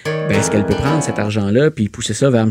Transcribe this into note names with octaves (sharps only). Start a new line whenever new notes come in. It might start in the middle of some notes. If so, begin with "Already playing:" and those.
D#3 C#5 D5
F2 E3 G#3 A#4 E5
G3 D4
F3 B3 C#4 E4